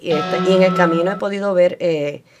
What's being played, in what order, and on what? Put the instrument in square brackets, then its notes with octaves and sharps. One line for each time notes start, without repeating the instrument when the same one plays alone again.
[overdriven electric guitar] F3 F#5 [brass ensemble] F#3 [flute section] E5 E6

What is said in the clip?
Y, está, y en el camino he podido ver eh,